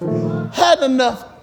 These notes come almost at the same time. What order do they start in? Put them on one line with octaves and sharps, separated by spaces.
F3 D#3 A3 A#2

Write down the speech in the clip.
had enough